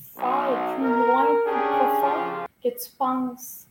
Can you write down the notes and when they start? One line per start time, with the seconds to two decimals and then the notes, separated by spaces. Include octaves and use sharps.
0.17 B1
0.81 A#4
1.46 C#4 D4 G4 G#4
2.01 F2 C#3 F3 F4 G4